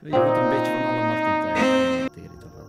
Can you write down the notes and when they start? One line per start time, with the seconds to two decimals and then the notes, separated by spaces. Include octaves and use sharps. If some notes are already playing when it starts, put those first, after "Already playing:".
0.13 A#2 C4 D#4
1.55 C4